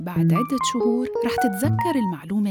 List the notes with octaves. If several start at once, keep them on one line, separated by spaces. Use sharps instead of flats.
E3
D6
C6
G#4
A#4
F#5
A2
A#5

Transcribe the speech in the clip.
بعد عدة شهور رح تتذكر المعلومة